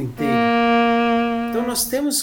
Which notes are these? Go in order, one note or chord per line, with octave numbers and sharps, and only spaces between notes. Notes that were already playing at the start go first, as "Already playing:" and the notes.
A#3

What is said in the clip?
inteiro. Então nós temos